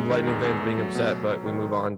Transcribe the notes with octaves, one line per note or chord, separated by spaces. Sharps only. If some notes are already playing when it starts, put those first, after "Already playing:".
Already playing: F#2 G#3
D#3
E2
E2
A3
F#3
B2
B2
F#3
D#3